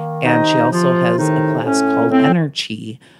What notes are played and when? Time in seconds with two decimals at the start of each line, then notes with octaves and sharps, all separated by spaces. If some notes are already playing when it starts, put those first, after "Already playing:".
Already playing: D#3 A#3
0.24 C3 D#4 D#5
0.71 C3 F3 F4
1.17 A2 D#3 D#4
1.63 A2 C#4
2.09 A2 C4